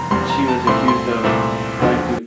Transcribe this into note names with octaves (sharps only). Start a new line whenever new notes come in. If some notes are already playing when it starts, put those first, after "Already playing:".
Already playing: F1 E2 C3 G3 A#5 C6
F1 E2 C3 G3 C6
A#5
A5
C2 A#2 A3 C4 E4 C6
C6
C2 A#2 A3 C4 E4
E1 D2 D3 F3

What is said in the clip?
she was accused of going too